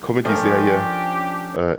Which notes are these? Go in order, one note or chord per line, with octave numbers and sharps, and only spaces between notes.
F3 A3 C#4 D4 G4 A#4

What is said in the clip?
Comedy-Serie, äh,